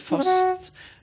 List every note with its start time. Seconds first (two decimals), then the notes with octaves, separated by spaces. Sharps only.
0.10 D#4
0.17 C#4
0.24 F#4